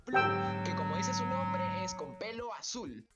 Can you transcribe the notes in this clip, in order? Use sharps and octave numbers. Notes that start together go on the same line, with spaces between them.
G#2 D3 F#3 B3 G4 G5 E6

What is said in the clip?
Blue, que como dice su nombre es con pelo azul.